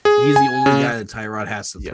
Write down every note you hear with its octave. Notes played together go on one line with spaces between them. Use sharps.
G#4
G#5
C#3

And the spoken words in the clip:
He's the only guy that Tyrod has to Yes.